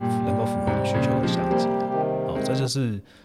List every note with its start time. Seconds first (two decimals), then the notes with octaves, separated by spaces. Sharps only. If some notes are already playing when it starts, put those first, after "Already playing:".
Already playing: G2 A#2 G4
0.24 G3
0.66 G#2 C3 C4
0.94 A#2 C#3
1.09 G4
1.23 F3 G#3
1.51 C3 G3 A#3
1.93 D#3
2.35 D#3 G#3 C4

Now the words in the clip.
能够符合你需求的相机啊。哦，这就是